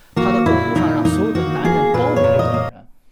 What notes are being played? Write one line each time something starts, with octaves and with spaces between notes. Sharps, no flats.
A#3 F#4
A#2 E4
A#2 D#4
A#3 D#4
A#3 F#4
A#3 G#4
A#2 B4
C#5
A#2
D#5
A#3